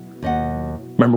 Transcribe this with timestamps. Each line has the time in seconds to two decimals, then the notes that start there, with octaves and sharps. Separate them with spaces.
0.22 D#2 D#5 F#5